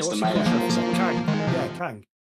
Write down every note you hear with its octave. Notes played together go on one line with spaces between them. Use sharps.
F3
G#3
F3 A#3
D#3 G#3
C3 F3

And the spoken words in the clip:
Mr. what's he Mayhem called? or Shafi. something. Kang. Yeah, Kang.